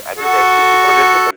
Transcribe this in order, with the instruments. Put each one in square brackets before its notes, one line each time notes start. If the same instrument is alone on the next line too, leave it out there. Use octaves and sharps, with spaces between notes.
[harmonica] F#4 A4